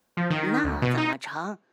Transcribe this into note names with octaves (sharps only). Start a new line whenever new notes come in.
F3
D#3
D2
B2
D#4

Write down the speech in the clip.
那怎么成？